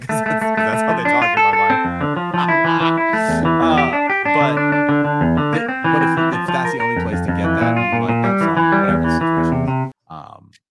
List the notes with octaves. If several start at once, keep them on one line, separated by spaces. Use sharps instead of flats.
A3
A3
A3
A3
A3
F3
D4
F4
A4
A4
C4
F2
D3
F3
F3
E4
E3
E3
E4
A3
E2
E3
E2
G4
D4
G4
D4
D3
D4
D4
D3
D3
E2
D3
A#3
C4
E3
C4
E3
F3
F3
A#4
A#4
F2
F2
F2
E3
A#2
F4
A#2
A#2
G3
E3
E3
G3
E2
E3
E3
E2
C3
C3